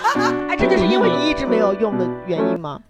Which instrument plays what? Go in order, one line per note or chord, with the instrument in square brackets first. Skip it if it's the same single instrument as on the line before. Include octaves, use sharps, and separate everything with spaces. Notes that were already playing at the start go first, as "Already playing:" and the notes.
[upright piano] B2 [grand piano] D4 F#4
[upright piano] F#3 B3 [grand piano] E4 G4
[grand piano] G4 B4
[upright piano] B2 [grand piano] B4 D5
[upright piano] F#3 B3
B2
F#3 A3 C#4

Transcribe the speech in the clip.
哎，这就是因为你一直没有用的原因吗？